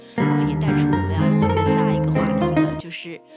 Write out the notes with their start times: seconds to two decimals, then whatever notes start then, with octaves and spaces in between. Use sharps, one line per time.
0.18 D3 G3 A#3
0.43 D#2
0.68 D3 G3 A#3
0.92 F#2 A#4
1.17 D#3 G#3 C4
1.42 F#2 A4
1.49 A#4
1.57 A4
1.66 D#3 G#3 C4
1.92 D#2
2.15 C#3 E3 G#3 C4
2.41 D#2 F4
2.57 D#4